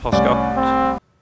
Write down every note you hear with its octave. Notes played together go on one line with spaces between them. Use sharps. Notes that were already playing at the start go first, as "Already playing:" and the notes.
C2 A2 C#4 D5
C4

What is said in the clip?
har skapt